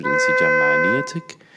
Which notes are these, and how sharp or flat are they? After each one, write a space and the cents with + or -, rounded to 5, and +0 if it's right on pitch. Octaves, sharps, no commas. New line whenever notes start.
C5 -40